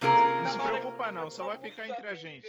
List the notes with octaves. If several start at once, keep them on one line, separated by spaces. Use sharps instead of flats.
C3 A#3 C#4 F4 G#4 A#4